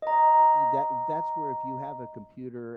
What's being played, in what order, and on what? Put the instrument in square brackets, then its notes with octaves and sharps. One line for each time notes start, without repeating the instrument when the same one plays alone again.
[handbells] D#5 A#5